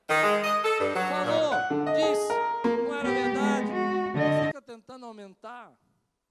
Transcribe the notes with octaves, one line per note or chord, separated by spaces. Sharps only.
D#3
G#3
D#5
A4
G2
F#3
A#2
F#5
D3
D#5
G#4
A#4
A#3
B3 G4
G#3 B3
F#4
D3 D#5